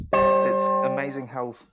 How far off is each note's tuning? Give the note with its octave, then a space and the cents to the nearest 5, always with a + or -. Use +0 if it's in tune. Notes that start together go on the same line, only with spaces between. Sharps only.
G3 +0 C5 +35